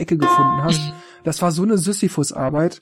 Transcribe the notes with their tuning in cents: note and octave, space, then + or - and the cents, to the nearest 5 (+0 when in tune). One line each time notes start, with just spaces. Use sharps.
F4 +20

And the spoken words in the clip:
Ecke gefunden hast. Mhm. Das war so eine Sisyphus-Arbeit.